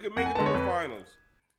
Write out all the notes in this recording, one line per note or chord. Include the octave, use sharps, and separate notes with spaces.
F2 F#5
G#5
D3 G#3 B3 A5
C#5
F2 B4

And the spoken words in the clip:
could make it through the finals.